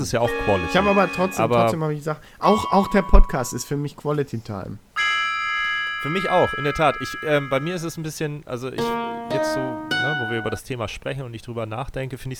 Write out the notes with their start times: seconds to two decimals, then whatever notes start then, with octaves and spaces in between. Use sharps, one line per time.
0.25 C#4 A#4 D5 G#5 A#6
2.44 B5 C#6
4.96 D#6 E6 G#6 C7 D7 F#7
8.78 A#3
9.30 D#4
9.91 F#5